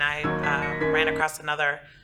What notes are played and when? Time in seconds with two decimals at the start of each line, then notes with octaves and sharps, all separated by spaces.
0.23 D#2 D#3 F#3 A#3 E6 G#6
0.43 G#6 B6
0.62 A#6 C#7
0.72 A#6
0.80 F#2 D#3 A#3 G#6 B6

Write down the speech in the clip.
I uh, ran across another